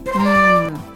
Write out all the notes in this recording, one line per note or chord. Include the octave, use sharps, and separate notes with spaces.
C5
C6
A#5
D5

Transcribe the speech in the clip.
うん。